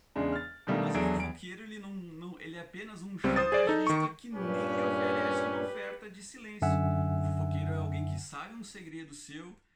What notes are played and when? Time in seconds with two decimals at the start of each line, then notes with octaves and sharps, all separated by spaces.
0.16 E2 C#3 G#3 D4
0.33 F6 A6
0.67 B2 D#3 G3 A3 A#3 D4
0.94 E2 F#3 D4 G#4 A4 D7
1.16 E2 D7
3.24 C#2 G3 C4
3.36 C5 D#6 A6
3.52 G#4 C5 D5
3.67 D#4 A4
3.87 D#3 C#6
4.35 G2 A#2 C#4 G4 B4
6.62 F#2 D3 E5 F#5 G#5 E6